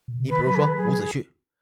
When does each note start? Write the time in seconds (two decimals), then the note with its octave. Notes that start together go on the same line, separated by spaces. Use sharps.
0.08 B2
0.19 C#3
0.29 D#3 B4
0.46 F#3 B4
0.55 G#4
0.61 D#3 B4
0.77 F#3 G#4